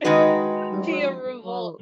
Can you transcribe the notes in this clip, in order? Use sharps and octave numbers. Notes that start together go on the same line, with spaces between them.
D#3 G#3 D#4 F#4 B4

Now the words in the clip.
Be a revolt.